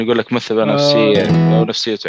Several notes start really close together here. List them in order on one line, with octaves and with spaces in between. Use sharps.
G#3 D#4 B3 E3 F#4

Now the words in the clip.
يقول لك مثل آه. نفسيه أو نفسيته